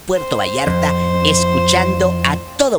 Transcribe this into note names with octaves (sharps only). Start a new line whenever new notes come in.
C5
F2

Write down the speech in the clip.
Puerto Vallarta, escuchando a todo